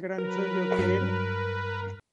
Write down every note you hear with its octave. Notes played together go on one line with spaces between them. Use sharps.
F#3 A#4 B4
G2